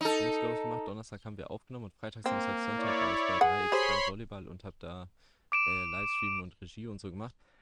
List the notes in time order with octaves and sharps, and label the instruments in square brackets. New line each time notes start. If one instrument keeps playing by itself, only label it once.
[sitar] D#4 A4
[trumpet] A#3 [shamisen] C4
[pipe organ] E4 C#5 D5
[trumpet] G#4 [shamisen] B4 F#5
[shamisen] G4 A4 C5 [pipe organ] C#5 B5 C6
[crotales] D6 D7 E7